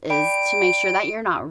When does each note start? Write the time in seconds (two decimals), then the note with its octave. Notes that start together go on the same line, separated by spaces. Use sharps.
0.10 D5 G5 B5 D7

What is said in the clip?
is to make sure that you're not